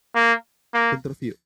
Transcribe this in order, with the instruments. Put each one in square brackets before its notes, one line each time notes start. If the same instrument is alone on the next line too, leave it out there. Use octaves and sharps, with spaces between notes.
[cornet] A#3
A#3